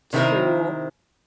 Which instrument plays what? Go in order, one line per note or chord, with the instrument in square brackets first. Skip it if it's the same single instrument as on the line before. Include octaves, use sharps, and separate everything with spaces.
[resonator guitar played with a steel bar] C3 D#3 C4 E4 A#4